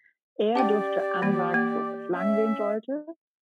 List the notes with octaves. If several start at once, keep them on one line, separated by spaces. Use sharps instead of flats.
C#4 G4 D5 F#5 G5
E3 A#3
A#3
C#4 E5